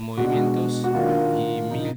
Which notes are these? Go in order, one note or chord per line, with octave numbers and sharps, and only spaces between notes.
B2 G#3 D4 F#4
F#4
D#3 A#3 D4 F4
A#2 F3 A#3 D4 D#4